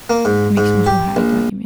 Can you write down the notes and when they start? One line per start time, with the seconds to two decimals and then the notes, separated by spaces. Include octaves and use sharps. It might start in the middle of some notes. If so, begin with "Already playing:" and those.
0.10 A#3
0.25 G#2
0.57 G#2
0.86 G4
1.16 A#1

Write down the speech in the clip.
et miks mu suhe ei toimi.